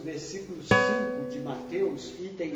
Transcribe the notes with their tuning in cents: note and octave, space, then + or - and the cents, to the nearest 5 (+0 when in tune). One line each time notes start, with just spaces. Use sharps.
B3 +25 C#5 +30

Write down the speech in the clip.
versículo 5 de Mateus, item